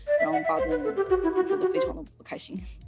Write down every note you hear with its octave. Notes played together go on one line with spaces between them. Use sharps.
D5
E5
F#5
E5
C5
B4
A4
G4
F#4
E4
F#4
G4
F#4
C5